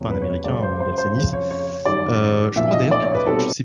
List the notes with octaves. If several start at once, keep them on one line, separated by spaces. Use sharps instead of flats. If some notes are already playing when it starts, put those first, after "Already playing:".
Already playing: E2 C3 F3 G#3 C#4
B4
C#5
C#2 C#3 F#3 D5
C5
C5
C5
F2 C#3 F3
C#5
C#5
F#2 D#3 G3 D5
B1 A#2 F3 E5
D#5
D5
C#5
B4
B2 G3 C4 D#4 A4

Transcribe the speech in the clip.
pas un Américain, Garcenis. Euh, je crois d'ailleurs que, attends, je sais